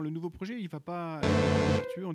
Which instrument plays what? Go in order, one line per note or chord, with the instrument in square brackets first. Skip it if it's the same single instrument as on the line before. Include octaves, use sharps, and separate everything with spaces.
[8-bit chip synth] F#2 D3 A3 [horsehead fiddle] B4 C5